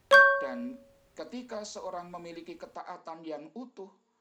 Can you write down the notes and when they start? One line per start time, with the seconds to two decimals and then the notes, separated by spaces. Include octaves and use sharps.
0.11 C#5 C#6 G6